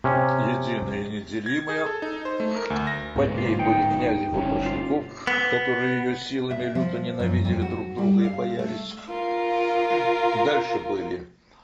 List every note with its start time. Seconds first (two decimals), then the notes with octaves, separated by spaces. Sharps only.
0.04 C3 C#4
1.46 G#6
1.69 G#4
1.86 A4
2.02 D#4
2.25 C5
2.40 A3
2.56 A#4
2.70 D2
2.87 A#6
3.15 D1 G#2 B3
3.34 A#3 F4
3.59 D#4 G5
4.33 G1 C#4
4.66 F4 G4
5.27 B3
6.51 E5
6.75 F3
7.19 F#2
7.45 F2
7.62 F#4
7.98 G3
8.25 F5
8.59 A3
9.09 F4 A#4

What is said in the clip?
единая и неделимая. Под ней были князев и прошляков, которые ее силами люто ненавидели друг друга и боялись. Дальше были